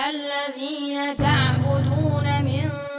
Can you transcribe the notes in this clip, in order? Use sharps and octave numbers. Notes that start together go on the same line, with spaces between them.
G2 B2 D3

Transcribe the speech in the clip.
الذين تعبدون من